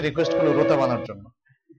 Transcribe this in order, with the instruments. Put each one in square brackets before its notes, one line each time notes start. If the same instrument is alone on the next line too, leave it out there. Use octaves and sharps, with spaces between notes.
[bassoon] E3 [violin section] C#5 D5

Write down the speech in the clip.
রিকোয়েস্ট করল রোতা বানার জন্য।